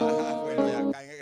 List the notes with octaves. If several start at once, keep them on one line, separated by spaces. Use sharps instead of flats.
A#3 D#4
G#3 C#4